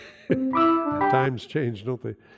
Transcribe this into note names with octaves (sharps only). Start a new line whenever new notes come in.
C4
E4 B5 D6 E6
D4
G4 G5 B5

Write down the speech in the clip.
Times change, don't they?